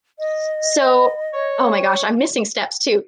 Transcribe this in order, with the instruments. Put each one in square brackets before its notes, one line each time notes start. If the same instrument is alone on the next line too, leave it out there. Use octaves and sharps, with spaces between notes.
[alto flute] D#5
[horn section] C#5